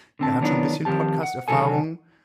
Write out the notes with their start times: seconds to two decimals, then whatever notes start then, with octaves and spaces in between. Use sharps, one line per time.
0.19 D3 C4 A5
0.40 D#3 E3 F#3 B3 D4 D#4
0.85 D#3 F3 C4 G4 A5
1.23 F#5
1.48 C3 D#3 F#3 A4 G#5